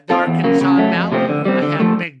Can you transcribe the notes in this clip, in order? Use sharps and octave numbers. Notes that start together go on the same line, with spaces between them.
C4 F4 A4
E2
C#3 F#3 A#3
C#3
F#3 A3
F2
C3 F3 A3 C4
D3
G3 C4
D3
F3 A3